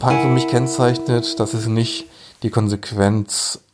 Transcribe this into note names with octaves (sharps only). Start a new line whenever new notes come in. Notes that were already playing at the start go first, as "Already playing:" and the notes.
E4 A#4 F#5 G#5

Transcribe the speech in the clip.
Punk für mich kennzeichnet, das ist nicht die Konsequenz